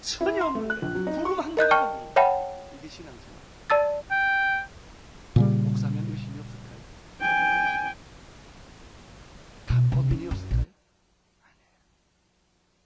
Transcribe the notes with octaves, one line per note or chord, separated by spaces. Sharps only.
E4
C6
A3
F#6
A#1
F#3
D#4
C#6
A#4 D#5 F#6 G6
G5 A5 C#6 F6
C#5 E5 F#5 G5 A5 B5
D5 A5 E6 A6
G5
A#2 C#3 G3
G5 G#5
B2
C3
C#4
F#2
A#1